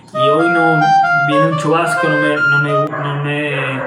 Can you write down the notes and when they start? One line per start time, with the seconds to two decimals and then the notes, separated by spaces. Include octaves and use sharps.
0.15 D#5
0.39 F5
0.81 G5
1.03 F5
1.31 C#5
1.52 D5
1.85 F5
1.97 C5
2.36 F6
2.68 D#5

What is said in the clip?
Y hoy no viene un chubasco, no me, no me, no me,